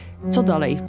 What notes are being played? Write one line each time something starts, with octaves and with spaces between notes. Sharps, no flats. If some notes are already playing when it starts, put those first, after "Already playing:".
F#3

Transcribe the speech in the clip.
co dalej?